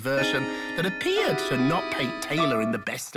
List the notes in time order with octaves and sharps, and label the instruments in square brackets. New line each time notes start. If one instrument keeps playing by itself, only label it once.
[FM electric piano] C4 D#4 G#4 [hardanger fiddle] D4 A#5 [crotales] F6 A6 D#7
[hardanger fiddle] E4 D#6 [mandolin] F#4 G4 F#5
[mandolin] E5 C#6 D6